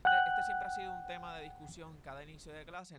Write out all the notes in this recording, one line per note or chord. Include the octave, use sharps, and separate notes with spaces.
F#5 G5 F#6